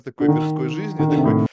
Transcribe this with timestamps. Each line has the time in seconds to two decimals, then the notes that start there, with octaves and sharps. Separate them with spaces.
0.20 D3
0.28 D#3
0.99 D#3
1.08 D3
1.17 C3
1.25 A2